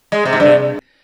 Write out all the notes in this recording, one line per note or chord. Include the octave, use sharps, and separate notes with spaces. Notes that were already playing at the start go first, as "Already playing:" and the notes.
G#3
C3
G#2
G2